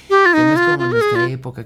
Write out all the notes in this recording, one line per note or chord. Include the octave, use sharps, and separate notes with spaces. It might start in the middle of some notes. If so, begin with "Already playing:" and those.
G4
F4
D#4
F4
F4
A#4
G#4
F4